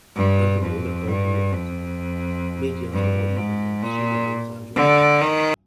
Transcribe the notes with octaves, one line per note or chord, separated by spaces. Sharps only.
G2
F2
G2
F2
G2
G#2
A#2
D3
D#3